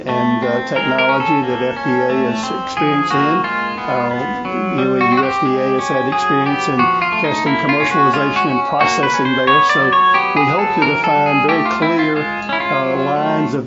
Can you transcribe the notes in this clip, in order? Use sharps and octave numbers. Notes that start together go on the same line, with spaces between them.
A3
C4
G#3 A#4
A#4
C#4
A4
A#3
C#4
A3
C4
F3 G#4
A#3 F#4
G#3 F4
B3
B3
F#3
G3
F#4
C4
F#4
G4
G#3
C#4
F#3 G#4
B3 G4
F3 F#4
F4
A3
D#4
A#3 E4
F4
C#4
F#4
G#3 F4
F#4
C#4
A#3 F#4
B4
C#4
C5
B3 C#5
D5
F#3
C#5
B3 G4
G#4
F#3
A4
E3 A#4
A4
G3
G#4
A3 G4
F4
C4 E4
F4
G#3 F4
C#4 E4
F4
F#3
A3